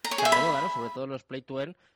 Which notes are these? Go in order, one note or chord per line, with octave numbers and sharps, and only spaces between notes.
A#5
C#5
G#4
E5
B5